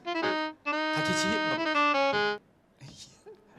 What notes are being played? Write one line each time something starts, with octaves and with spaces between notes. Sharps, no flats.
F4
E4
F#3 G#3 D#4
D4
D#4
E4
D#4
D4
C#4
G#3